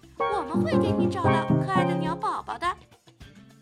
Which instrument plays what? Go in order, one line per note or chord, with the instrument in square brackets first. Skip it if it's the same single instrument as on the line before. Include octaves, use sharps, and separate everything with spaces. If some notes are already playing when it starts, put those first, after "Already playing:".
[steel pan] A#4 C#5 G5 C#6
[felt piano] G2 A#2
[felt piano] G2 A#2 [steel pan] C#4 G4 C5
[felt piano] G#2
G2 A#2
[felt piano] G#2 C3 [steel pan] C5 D#5 G5 A#5 C#6
[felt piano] C3 D#3
[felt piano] C#3 F3 [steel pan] G#4 C5 G5 A#5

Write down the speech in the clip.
我们会给你找到可爱的鸟宝宝的。